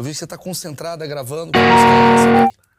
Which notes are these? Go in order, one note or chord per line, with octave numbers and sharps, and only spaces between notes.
A#3 F#4
A#5
G5